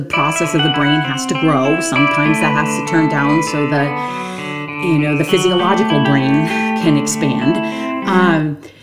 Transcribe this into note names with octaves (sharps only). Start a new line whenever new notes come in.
E4 D5
E5
D3
F#5
E4
F#5
C4
C4
E4
E4 D5
A3
B4
D3
A3 A4
D3 B4
D3 A4
B3
F#3
D3
D3
D3
F#3
A3 G4
E4
G4
A3
A3 G4
D3
A3
E4
C4
G3